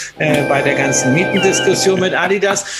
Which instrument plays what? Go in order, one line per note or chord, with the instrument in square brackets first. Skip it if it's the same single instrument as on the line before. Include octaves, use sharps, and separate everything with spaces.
[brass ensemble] F#1 C2 B2 D3 D#5 G5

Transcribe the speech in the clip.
äh, bei der ganzen Mietendiskussion mit Adidas.